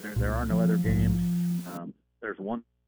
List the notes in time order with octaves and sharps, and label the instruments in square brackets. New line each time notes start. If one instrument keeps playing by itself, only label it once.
[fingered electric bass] C2 A#2
F3
A#1 G#2 F3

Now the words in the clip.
There there are no other games. Um, there's one